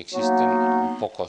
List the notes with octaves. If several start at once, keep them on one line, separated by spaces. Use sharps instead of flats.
F#3 A#3 B3 D#4